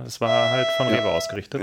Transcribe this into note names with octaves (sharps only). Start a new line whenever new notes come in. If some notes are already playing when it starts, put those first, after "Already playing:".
E5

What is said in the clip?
es war halt von Ja. Rewe ausgerichtet.